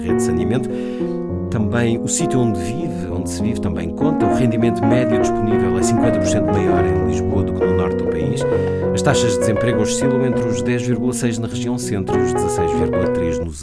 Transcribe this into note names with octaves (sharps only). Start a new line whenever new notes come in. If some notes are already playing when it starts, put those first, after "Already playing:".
Already playing: A#3
A#2 F#4
G#3
B3
F3
F#2
G#3
B3
G#3 F4
B3
F3
F2
G#3
B3
A#3 C#4
F4
A#2 D#4
F#3 F4
C#4
A#2 D#4
F#4
A#3 F4
A#2 F#4
A#3 F4
C#4
D#4
F#2
D#4
D#3
G#4
F#4
F4
F#2
F#4
A#3
F#2
F#3 A#4
B3
A#4
C#3
B4
F#2 A#4
F#3 B4
B3 B4
B2 C#5
C#5
A#3 B4
A#3 B4
B2 B4
B2
A#3
B3
B2
F#3
G#4
B2 F#4
G#4
B3
G#4
B2
A#4
C#5
B3 B4